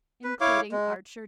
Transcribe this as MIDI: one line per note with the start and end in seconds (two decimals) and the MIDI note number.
0.24 0.35 71
0.41 0.61 64
0.41 0.61 73
0.41 0.61 77
0.41 0.61 86
0.72 0.93 56